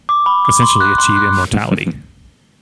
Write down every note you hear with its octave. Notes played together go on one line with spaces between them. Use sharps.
D6
B5
D6
C6
F#6
C6
F#6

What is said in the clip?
essentially achieve immortality.